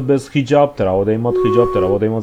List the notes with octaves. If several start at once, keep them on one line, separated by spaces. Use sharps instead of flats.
F#4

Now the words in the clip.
без хиджаб, трябва да имат хиджаб, трябва да имат